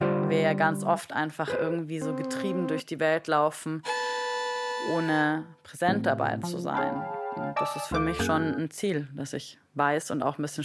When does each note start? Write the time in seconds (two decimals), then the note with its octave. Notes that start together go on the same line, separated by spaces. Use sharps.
0.01 D3 G3 F4 G4 C5 D5
1.48 G#4 B4 C5
2.02 C4
3.84 B4 A5
5.88 A2 C3 E3 A3
6.43 F3
6.74 G#4 C#5 F5 G5 A5 B5
7.56 D5 D#5 G#5 A5 D6 E6
7.91 D2 F4 A4 D6 G6
8.19 F#2 A#3 G#4 F#6 G6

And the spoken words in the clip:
wir ja ganz oft einfach irgendwie so getrieben durch die Welt laufen, ohne präsent dabei zu sein. Und das ist für mich schon ein Ziel, dass ich weiß und auch ein bisschen